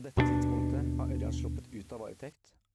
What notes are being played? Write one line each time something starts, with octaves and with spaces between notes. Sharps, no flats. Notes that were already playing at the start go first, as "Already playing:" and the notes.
D#2 B2 G3 D4